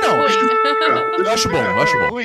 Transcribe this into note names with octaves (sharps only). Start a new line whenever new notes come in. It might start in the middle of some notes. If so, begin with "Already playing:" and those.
Already playing: A4
B4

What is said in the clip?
Não, não. ruim. deixa Eu acho bom, eu acho bom. Ruim.